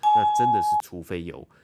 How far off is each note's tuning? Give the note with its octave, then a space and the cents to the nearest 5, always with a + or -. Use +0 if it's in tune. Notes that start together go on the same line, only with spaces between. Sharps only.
G#5 +25